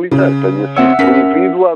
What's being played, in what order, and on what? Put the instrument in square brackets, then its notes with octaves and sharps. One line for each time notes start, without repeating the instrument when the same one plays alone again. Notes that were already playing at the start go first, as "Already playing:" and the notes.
[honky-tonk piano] C#3
[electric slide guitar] C4 C5 C#5 [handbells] E5 F#5 E6
[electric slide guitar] C#4 A#4 [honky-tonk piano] B6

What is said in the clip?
militar que tenha sido promovido há